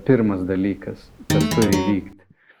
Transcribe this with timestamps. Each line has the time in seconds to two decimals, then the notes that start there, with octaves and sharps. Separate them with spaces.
1.30 D#3
1.41 A3
1.51 E3
1.62 G#2
1.72 F#3